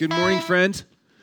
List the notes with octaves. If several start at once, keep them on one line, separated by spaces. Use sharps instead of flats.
E4